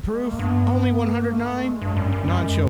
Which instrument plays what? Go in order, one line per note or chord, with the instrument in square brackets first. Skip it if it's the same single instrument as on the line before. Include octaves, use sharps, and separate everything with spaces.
[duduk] G#3
A3
A#3
[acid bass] G2 [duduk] B3
[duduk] B3
A#3
A3
A3
G#3
[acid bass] G2
[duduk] F#3
[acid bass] F#2 [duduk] G3
[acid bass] F#2
[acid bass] F#2 [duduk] G#3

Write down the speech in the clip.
proof. Only 109. Non chill